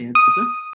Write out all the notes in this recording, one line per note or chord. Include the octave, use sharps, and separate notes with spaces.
D#6